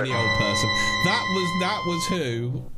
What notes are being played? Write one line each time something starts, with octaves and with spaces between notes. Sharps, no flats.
B1 G#2 D4 C6 B6